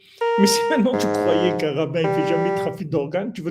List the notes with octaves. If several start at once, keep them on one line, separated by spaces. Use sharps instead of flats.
A#4
G#2
G3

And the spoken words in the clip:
Mais si maintenant tu croyais qu'un rabbin ne fait jamais de trafic d'organes, tu vas